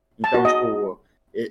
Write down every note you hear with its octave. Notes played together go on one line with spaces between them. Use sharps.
A5
F#4
D#5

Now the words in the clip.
Então, tipo,